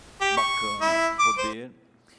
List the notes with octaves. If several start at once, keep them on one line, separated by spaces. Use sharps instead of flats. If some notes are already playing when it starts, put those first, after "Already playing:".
G4
C#6
E4
D6
C5